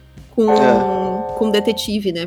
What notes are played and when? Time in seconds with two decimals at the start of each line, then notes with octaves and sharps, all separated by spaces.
0.48 G#4 C5 D5 F#5 A5